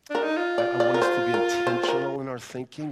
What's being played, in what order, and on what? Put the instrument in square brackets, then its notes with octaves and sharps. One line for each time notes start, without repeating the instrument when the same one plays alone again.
[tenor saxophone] D4 [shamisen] A#4
[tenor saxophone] D#4
F4
[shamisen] D5
D5
A#4
C5
A#4
C5
C5
A#4